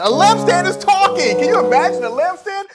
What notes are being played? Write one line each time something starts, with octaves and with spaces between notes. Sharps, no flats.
C#3 G#3 C#4
G#2 F#3 F#4 A#4 B4